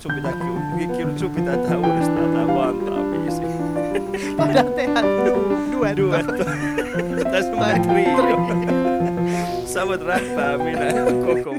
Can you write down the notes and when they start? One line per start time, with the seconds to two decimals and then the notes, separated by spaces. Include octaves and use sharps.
0.08 D3 G6
0.24 F3 B5
0.40 F3 B5
0.56 D3 A5
0.72 F3
0.89 B3
1.04 D3
1.20 D3
1.37 F3
1.52 B3
1.68 F3
1.83 E3 G5
2.00 D4
2.17 E3
2.32 D4
2.48 G3 F5
2.64 F4
2.80 G3
2.96 D4
3.12 E3
3.28 F4
3.43 E3
3.59 D4
3.76 F4 D5
3.90 G3
4.06 G3
4.23 D4
4.38 D3 E5
4.54 B3
4.71 B3
4.87 D4
5.02 G3 D5
5.18 B3
5.35 G3
5.50 D4
5.66 D4
5.82 D3
5.99 D3
6.15 D4
6.29 B3
6.46 D3
6.62 D4
6.77 B3
6.93 F3 C5
7.10 C4
7.25 C4 E5
7.41 F4
7.57 A2 F5
7.73 F3 G5
7.89 F4 G5
8.06 C4 A5
8.14 C6
8.21 F4 B5
8.37 F3
8.53 F3
8.69 C4
8.85 F4
9.00 F3
9.17 F3
9.33 F4
9.49 B2
9.64 B2
9.80 B2
9.96 B2
10.12 B3 G6
10.28 B3
10.43 B2 F6
10.59 B3 G5
10.76 B2 F5
10.92 B3
11.07 B2
11.23 B2